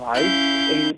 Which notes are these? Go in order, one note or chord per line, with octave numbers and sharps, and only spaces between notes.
C#4 E4 F5 G6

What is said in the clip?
huis en